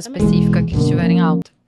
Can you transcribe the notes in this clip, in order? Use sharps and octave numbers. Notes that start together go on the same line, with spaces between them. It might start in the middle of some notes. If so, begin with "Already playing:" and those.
B1 B2 E3 G#3
F#2 B2 D3 A#3
F3 A#3 C#4